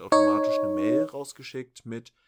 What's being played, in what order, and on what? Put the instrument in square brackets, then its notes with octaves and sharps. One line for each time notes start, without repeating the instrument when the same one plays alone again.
[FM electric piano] D#4 C#5